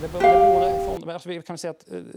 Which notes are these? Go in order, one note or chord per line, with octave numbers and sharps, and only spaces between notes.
G4 F5